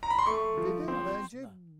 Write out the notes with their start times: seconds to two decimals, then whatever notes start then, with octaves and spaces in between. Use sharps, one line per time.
0.03 A#5
0.10 B5
0.19 C6
0.26 A3 C#6
0.58 F3
0.88 C4